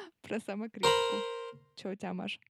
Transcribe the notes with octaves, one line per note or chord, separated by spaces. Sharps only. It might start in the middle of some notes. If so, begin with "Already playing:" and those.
A#4 C5 A#5 B5